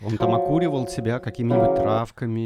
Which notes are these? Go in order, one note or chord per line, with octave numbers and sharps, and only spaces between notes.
F3 F#3
C#3 E3 F#3 A#3